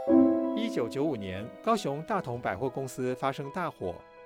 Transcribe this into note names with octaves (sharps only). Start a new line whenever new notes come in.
C4 E4 C#5